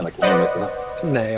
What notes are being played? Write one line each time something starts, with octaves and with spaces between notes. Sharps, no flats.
B4 C5 D5 D#5 F#5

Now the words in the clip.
hann kemur honum eftir það. Nei,